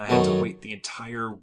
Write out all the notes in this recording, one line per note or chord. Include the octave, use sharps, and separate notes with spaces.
F#2 B2 D#3 F#3 A3